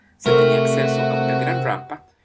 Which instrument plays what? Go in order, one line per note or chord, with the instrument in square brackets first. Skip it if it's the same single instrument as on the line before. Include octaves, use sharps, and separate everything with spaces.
[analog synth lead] C3 [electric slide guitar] A3 [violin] F#4 [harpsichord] A#4